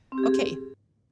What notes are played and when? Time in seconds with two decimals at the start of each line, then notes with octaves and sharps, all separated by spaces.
0.12 C4
0.18 G4
0.23 G#4